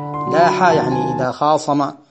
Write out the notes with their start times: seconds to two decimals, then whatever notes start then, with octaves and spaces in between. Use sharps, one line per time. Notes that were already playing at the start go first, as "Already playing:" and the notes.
Already playing: D3 B5
0.14 C6
0.27 F#3
0.41 B5
0.71 D#2 A5
0.92 G#5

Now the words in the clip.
لاح يعني إذا خاصم